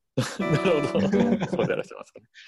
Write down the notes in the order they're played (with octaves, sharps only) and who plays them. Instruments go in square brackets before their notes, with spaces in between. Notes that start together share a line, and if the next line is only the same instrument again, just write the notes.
[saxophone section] F#3 E4 D5
[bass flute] G3
[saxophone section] G2 [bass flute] A#3